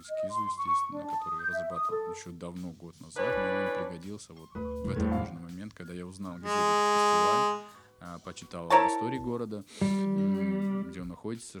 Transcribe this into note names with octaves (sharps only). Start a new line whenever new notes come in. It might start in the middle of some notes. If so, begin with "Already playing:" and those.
D#5
C6
C#6
D4
A5
D#6
G6
E5
D#6
A4
E3 D4 B4 C#5 D5
D2 B4
E1
A#1 E2 A2 G3
G#1 F5
G#3
E4 A#4 C#5 A5
G3